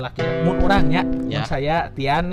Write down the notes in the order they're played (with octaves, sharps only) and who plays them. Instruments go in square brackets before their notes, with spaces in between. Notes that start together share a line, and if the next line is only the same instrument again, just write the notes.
[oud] C3 E3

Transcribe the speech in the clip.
laki-laki mun orangnya Ya. mun saya Tian